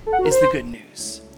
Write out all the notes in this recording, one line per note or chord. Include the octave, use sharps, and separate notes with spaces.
A4
F#5
F#4
A#4
C5